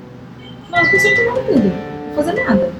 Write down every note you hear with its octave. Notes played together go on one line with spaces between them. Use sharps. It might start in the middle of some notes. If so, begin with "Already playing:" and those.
Already playing: B2
B2 B6
C3
B2
C3
D3
C3 B6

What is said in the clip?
Mas você não tem nada a perder. Vou fazer nada.